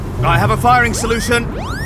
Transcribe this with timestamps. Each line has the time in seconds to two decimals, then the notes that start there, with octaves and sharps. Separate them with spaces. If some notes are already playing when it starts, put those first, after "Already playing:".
0.19 B2
0.26 C#3
0.33 B2
0.39 G#2
0.46 C3